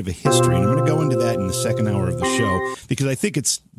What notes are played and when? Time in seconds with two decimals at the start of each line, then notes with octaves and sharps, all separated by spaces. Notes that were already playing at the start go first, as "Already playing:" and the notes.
0.25 B2 F4 G4 C5 E6
2.21 C4 G4 C6 A#6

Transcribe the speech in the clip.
of a history, and I'm going to go into that in the second hour of the show because I think it's